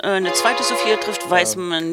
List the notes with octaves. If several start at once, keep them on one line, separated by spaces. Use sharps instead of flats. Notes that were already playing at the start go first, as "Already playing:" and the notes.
F4 G#4 B4 C#5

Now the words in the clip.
eine zweite Sophia trifft, weiß man